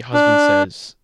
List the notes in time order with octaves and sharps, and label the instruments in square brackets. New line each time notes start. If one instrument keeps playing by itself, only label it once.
[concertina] D4